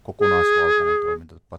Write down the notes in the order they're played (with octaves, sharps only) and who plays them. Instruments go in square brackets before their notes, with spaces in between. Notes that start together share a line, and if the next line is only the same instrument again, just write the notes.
[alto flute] G#4